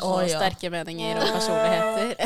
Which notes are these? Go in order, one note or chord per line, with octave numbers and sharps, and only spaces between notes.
A3
E5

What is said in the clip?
Og, Og ja. sterke meninger og personligheter.